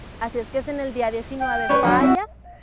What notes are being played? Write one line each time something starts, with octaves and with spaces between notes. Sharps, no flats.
G5
C#4 B4 C#5
F#2 D3
C4 E4 F#4